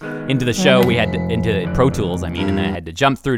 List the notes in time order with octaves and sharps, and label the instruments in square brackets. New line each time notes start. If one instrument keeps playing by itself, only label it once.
[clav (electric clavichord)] D#3 G#3 B3
[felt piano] F1 B6
[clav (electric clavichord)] D3 E3 D5
F2
[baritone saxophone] G2 [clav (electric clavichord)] A#4 F5